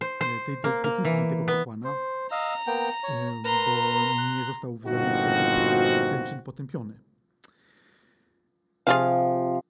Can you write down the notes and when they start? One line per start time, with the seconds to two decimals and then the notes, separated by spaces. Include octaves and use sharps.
0.01 C5
0.21 C5
0.64 A#3
0.84 A#3
1.05 E3
1.48 B3
1.84 C5
2.31 D#5 F5 A#5 E6
2.67 A#3 B3 G5
3.04 C#5
3.44 A#4 B4 A#5 C6
4.18 F#6
4.85 G1 A#2 F3 C4 D#4 F#4
8.87 C3 F3 F4 G#4 F5